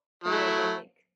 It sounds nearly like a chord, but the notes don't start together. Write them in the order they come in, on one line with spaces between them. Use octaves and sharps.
F#3 E4 A3